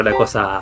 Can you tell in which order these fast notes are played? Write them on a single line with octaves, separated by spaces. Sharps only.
C5 G4 A#5